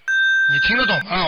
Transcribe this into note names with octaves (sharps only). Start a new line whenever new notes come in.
G6